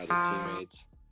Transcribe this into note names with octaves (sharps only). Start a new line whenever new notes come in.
F3